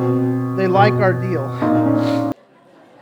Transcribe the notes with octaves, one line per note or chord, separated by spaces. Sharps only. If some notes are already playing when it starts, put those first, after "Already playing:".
Already playing: B2 C4
B2
A#2 D#4
D4
C#4
D4